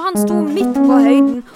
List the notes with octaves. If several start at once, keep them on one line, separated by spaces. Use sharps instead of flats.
G#3
G#3
B3
C#4
C#4
C#4